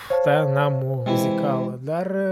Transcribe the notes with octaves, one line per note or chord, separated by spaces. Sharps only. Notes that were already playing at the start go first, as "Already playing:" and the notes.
C5 C#5 F5 A5
C3 E3 G#3 E4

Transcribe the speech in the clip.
da, n-am o zicală, dar